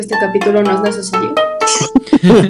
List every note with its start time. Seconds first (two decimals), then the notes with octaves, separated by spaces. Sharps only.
0.12 A5
0.41 F4
0.65 E3
0.86 A#4
1.13 A4
1.37 D#5
1.61 A4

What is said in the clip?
este capítulo no es necesario.